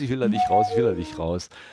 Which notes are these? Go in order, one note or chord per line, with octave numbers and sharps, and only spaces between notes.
G#3
F#5
F#5
A#4
D#4